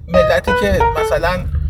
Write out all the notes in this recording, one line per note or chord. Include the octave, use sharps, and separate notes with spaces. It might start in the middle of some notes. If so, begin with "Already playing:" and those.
D#5
B4
A#4
A4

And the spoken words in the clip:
ملتی که مثلا